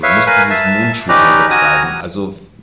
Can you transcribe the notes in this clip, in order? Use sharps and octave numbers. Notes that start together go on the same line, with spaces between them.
B4 C#5 E5 F5
A#4 B4 F5 G#5 B5
E5 A5
C#4 D#4 G4 B4 D5 A#5
F#4 G#5 A#5 D#6 F6